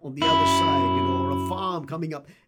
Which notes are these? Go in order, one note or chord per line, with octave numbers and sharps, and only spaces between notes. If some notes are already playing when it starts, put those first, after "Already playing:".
F#2 E4